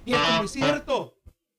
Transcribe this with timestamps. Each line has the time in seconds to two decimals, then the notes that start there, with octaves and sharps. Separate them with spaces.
0.13 D3
0.23 E3
0.62 D3